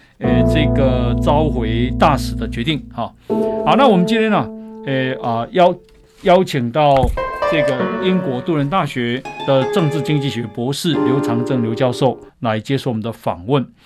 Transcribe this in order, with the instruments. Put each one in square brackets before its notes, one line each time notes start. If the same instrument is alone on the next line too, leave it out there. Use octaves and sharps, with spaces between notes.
[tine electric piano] A#1 A#2 A3 B3
[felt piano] A3 A4
[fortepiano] C5
D5
F#3
[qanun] G#5
A5
G#4
D5
[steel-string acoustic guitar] D4 F4 G4 G#4 D5 A#5